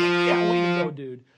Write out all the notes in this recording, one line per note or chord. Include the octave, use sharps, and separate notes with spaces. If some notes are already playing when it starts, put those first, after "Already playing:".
Already playing: F3